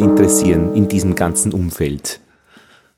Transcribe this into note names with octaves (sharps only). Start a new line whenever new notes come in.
G3 D#4 A4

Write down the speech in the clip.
interessieren in diesem ganzen Umfeld?